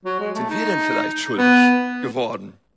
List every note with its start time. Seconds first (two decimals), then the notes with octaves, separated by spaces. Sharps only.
0.05 F#3
0.19 G#3
0.35 A3
0.49 D#4
1.38 B3